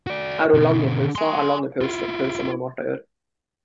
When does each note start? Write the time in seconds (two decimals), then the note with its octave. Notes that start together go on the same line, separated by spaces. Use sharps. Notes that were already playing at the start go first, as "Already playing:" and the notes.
0.07 F#4 D5
0.54 B2 D3
1.16 G#5 C6
1.81 E4 F4